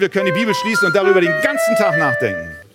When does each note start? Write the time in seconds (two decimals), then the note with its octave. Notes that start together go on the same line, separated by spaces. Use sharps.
0.18 C5
0.49 B5
0.74 F6
1.02 F#4
1.25 D#5
1.54 E5
1.92 D5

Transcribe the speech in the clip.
Wir können die Bibel schließen und darüber den ganzen Tag nachdenken.